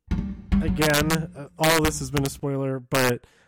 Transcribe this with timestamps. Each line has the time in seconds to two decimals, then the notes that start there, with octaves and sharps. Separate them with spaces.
0.11 F#3
0.18 G3
0.52 G3
0.68 F#3
1.01 F3
1.84 D3
2.17 D3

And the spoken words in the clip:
Again, uh, all this has been a spoiler, but